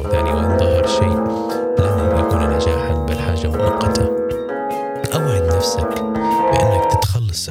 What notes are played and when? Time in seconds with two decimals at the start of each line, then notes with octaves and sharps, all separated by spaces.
0.05 G#2
0.16 A2
0.28 A#2
0.38 B2
0.50 C3
0.78 G#2
0.83 A2
1.16 A#2
1.49 B2
1.78 A2
1.83 A#2
1.99 G#2
2.11 A#2
2.17 A2
2.33 A#2
2.41 B2
2.49 A#2
3.54 G#2
3.62 A2
3.73 A#2
3.82 B2
4.49 C#3
5.15 B2
5.48 A#2
5.82 A2
6.15 D#3
6.38 F3
6.47 E3
6.65 D#3
6.81 D3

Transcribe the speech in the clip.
وثانية وإن ظهر شيء لن يكون نجاحا بل حاجة مؤقتة. أوعد نفسك بأنك تتخلص